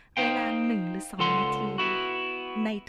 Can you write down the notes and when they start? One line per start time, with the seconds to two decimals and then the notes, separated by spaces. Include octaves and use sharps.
0.17 D#4 C5 F5 G5
1.19 C#2 F4 A4 F#5 C6
1.78 B3 E4 F#4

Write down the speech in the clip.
เวลาหนึ่งหรือสองนาทีใน